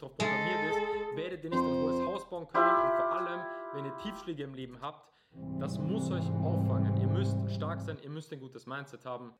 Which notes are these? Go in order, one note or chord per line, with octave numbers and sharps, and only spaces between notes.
G#3 A4
F2 C5
E4 F4 G4
C2 G#2 E3 G3 C4